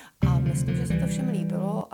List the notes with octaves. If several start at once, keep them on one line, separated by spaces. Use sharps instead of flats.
D2 C3 E3 G3
D3 F3
D3 F3
E3 G3